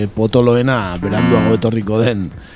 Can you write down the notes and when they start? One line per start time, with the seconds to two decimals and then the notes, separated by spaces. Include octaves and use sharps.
1.02 D3
1.10 F#3
1.17 F2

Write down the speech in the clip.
potoloena beranduago etorriko den